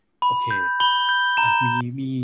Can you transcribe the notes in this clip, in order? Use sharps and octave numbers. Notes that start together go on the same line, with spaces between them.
B5
G6
B5 G7
G6
A#5 E7